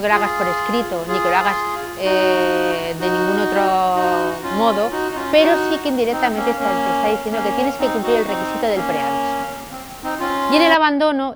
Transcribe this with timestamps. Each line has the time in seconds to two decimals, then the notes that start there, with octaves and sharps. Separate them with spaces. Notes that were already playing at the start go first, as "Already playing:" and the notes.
0.11 F4 G#4
1.08 F4 G#4
2.04 D#4 F#4
2.99 D#4 F#4
3.96 D#4 F#4
4.43 C#4 F4
4.91 D#4 F#4
5.12 D#4
5.15 C#4 F4
5.40 D#4 F#4
6.11 C4 D#4
6.36 A#3 C#4
6.60 A#3 C#4
7.31 A#3 C#4
7.79 C4 D#4
8.03 D#4 F#4
8.27 C4 D#4
8.75 A#3 C#4
9.71 C4
10.03 C4 D#4
10.19 C#4 F4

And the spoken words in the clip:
que lo hagas por escrito ni que lo hagas eh, de ningún otro modo, pero sí que indirectamente te está diciendo que tienes que cumplir el requisito del preaviso. Y en el abandono,